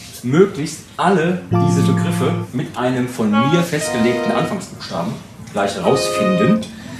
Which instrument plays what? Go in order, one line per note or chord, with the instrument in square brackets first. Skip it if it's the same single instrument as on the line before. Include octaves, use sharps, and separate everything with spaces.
[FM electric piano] A2 F3 F4 F5 A5 D6
[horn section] C#4
[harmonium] B3 F4 A#4 [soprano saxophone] D#5
[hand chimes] F4 G#4 C5 [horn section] D#5
[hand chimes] C#4 C5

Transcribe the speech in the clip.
möglichst alle diese Begriffe mit einem von mir festgelegten Anfangsbuchstaben gleich rausfinden